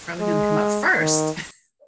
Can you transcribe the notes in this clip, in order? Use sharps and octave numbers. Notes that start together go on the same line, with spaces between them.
G#3
D#3